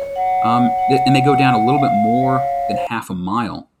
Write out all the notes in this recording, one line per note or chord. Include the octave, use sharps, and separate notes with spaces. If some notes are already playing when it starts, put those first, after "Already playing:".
Already playing: C#5
F#5
F#5
F#5
F5
C#5
C5